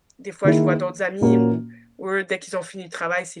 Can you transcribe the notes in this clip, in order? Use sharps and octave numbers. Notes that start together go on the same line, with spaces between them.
D#3 A#3 E4 G#4
A#2 A#3 C#4 F#4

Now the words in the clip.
des fois, je vois d'autres amis où, eux, dès qu'ils ont fini le travail, c'est